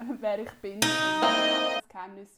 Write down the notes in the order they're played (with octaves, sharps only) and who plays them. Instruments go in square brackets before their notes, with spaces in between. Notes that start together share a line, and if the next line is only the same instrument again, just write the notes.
[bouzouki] D#4
[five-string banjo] A#3 C4 E4 [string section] D#5